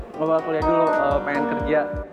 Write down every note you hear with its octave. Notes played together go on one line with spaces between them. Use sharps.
G4
F#4
D#4
D4
G3
A#3